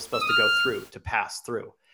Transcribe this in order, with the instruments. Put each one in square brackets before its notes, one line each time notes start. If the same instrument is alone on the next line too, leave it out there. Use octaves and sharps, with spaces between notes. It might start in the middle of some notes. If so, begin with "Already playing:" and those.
[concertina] E6
D#6
F6